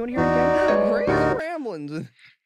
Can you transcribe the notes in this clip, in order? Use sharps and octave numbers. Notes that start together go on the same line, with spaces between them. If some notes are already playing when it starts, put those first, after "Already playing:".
E2 D#4 F#4 D5
G#3 B4 C#5 D#5
D2 A2 D#4 F#4 G4 A#4